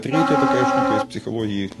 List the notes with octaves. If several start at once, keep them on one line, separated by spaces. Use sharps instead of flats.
C4 C#4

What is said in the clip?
третья такая штука из психологии